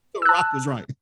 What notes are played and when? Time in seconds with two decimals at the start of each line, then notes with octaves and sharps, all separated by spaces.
0.22 E6
0.25 F#6
0.29 A5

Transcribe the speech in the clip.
The Rock was right.